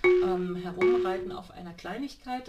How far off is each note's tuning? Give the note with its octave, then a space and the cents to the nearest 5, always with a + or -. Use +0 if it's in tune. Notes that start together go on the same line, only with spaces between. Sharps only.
F#4 -35
F#4 -30